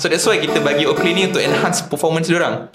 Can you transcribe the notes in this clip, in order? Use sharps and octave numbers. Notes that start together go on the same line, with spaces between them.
D3
F#3 A3 D4 F#4
D3
F#3 A3 D4 F#4
D3
F#3 A3 D4 F#4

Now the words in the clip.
So that's why kita bagi Oakley ni untuk enhance performance orang.